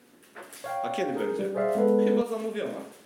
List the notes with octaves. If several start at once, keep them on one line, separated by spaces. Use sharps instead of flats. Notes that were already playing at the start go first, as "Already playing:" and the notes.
C#5 F5 G5
G#4 A#4
G3
G#4 C5 D5 E5 F5
G#3 B3 A4 B4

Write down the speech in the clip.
A kiedy będzie? Chyba zamówiona.